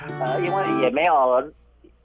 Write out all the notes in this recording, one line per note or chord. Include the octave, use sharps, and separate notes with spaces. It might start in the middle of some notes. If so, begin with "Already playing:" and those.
Already playing: D3
F#4
D3 G4
G4
A3 E4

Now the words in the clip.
呃，因为也没有